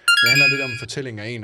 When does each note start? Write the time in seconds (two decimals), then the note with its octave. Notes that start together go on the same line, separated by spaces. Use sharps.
0.08 F6
0.17 G#6
0.26 D7
0.35 D#7